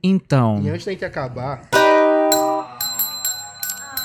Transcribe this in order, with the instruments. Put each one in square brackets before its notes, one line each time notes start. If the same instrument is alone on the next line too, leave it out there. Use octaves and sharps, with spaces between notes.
[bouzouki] D#4 G4 B4